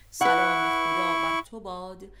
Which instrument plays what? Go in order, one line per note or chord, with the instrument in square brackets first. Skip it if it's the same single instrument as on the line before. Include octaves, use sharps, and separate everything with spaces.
[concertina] E4 C#6 [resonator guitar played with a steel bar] B4 F#5